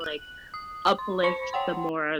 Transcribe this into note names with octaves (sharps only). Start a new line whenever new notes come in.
F#6 F#7
D#6
C6
C5 B5 C#6 C#7
C#5 F#5 G5 C6